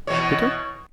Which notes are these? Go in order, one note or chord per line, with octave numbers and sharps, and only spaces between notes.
B2 E3 C#5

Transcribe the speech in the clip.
Bitte?